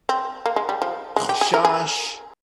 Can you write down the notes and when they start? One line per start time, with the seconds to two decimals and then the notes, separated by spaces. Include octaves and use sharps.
0.09 C4
0.46 A#3
0.56 G#3
0.69 G3
0.82 F3
1.16 G#3
1.29 G4
1.41 G#4
1.54 A#4
1.65 G#4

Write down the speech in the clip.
החשש,